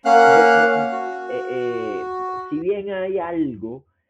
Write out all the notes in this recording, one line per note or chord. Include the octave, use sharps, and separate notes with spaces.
A#3 C#4 F5 F#5 F6 F#6
F#4